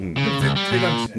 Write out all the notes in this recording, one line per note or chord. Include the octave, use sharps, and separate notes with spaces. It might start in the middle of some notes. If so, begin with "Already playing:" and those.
C#3
C#2
G3
A#2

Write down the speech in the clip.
でも絶対ダンクしない。